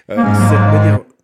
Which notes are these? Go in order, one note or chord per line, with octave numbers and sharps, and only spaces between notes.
A#3
G#2 G#3 C#4
F#3 A#3
G#3
F#3 A#3
D#3 G#3